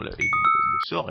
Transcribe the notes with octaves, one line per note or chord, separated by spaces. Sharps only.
C#7
D#6
E6